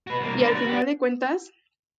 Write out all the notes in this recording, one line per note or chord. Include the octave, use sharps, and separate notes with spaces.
F#4 B4
C2 A#3
D3 B3
F#4
G4 D5